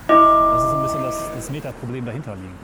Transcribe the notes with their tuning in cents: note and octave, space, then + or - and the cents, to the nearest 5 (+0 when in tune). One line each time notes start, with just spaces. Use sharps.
E4 -5 D#5 +0 D6 +15